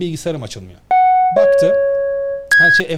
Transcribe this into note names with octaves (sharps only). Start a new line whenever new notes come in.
F#5
C#5
G#6